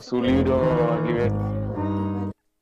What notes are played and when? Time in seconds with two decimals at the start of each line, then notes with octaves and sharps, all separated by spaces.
0.20 F1 C4
0.59 D#3 E3
1.18 G#1 G#2
1.73 G2 D#4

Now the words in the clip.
Su libro a nivel- Claro, igual